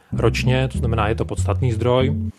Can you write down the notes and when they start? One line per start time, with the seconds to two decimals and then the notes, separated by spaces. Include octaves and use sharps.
0.12 C2 B2 G3
0.39 G3
0.43 A3
0.75 D#2 G3
1.38 F#2
2.00 F#2 A3